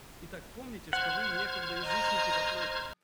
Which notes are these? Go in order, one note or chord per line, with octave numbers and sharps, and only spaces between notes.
C5 F#5 F6 G#6
D#5 A#5